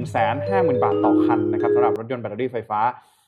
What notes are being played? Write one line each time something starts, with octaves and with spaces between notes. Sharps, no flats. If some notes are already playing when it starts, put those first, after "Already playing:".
Already playing: G#2 D#3
D5
B4
G#4
D#4
F4
F4
G#4